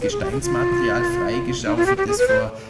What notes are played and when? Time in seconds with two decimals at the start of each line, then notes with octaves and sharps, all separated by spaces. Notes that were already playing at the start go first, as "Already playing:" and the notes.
0.02 B4
0.11 G#4
0.22 G4
0.31 G#4
0.42 F4
1.66 D#4
1.77 F4
1.86 G4
1.97 G4
2.07 G#4
2.18 B4
2.28 C5